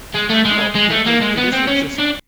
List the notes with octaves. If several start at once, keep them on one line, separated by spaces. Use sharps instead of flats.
G#3
A3
G#3
G#3
A3
A#3
G#3
B3
C4
C#4
D4